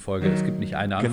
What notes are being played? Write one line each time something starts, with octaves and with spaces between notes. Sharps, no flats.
D#3 F#3